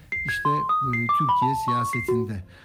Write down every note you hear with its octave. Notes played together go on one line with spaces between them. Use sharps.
C7
G#6
C6
D#6
C7
D6
B5
A5
C#6
C7
F#4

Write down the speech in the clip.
işte e, Türkiye siyasetinde.